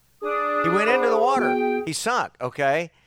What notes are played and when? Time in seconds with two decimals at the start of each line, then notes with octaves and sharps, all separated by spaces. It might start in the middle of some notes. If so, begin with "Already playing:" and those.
0.22 D4 G#4 D#6
0.88 C5 F#5 B5
1.37 B3 F#4 G5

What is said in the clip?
He went into the water. He sunk, okay?